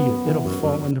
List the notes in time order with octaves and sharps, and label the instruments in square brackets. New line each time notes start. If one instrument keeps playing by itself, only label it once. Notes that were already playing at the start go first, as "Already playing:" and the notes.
Already playing: [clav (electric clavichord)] B3
F#2
E3
F#2
F#2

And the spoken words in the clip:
you it'll fall into